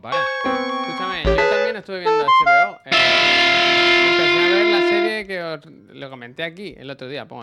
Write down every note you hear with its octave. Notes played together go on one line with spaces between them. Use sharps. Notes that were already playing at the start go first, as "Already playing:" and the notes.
C5 G#5 C#6 G#6
B3 C4 G5
A1 G4 C#5
G#4 B4 A5 F#6 B6
A4
C6
F5
F4 E5